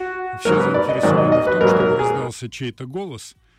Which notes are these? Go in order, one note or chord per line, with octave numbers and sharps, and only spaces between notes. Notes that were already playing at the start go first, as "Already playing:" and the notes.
Already playing: F#4
G#2 F#3 A#3 A#4
B4
D5
D#5
G#2 D#3 F#3 A#3 D5
D#5
D#5
B4
G#2 F#3 A#3 A#4
A#4
G#4